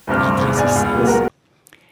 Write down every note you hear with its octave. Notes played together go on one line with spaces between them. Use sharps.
D2 G2 C3 F6
G#1 E2
E2 D5 G#5
C#2
A#2 G3 A#3 B3
F#4 A#4